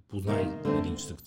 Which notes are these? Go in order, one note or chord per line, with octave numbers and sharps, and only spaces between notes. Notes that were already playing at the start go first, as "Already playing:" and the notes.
C3 D#3 A#3 D#4
D3 A3 C4